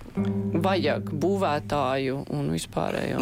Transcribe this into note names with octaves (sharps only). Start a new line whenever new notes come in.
G#2 G3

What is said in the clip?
vajag būvētāju un vispārējo.